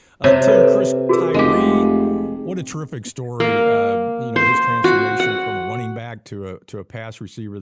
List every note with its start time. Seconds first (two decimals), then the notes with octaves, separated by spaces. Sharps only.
0.24 C3 C#5
0.48 A4 B4
1.09 F#4 G#4 A#4
1.34 F1 G#3 G4
3.40 A#3
4.36 C5
4.84 F#4
5.20 F#5